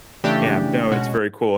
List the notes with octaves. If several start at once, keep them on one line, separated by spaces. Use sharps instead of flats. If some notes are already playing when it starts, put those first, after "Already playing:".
C#3 E3 A3 D4 G4
B2 G#3 C#4 F#4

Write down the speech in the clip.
Yeah, no, it's very cool.